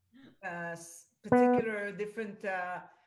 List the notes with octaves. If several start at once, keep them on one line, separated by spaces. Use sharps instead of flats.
B3